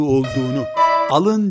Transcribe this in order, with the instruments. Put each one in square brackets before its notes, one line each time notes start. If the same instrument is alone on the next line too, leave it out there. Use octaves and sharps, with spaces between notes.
[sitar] D#5
[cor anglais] E4 [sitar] D5 [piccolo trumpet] B5